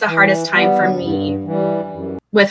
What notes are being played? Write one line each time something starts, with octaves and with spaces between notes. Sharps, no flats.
E3
G3 B3
G2
E3 G3
F#2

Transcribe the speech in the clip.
the hardest time for me mm. with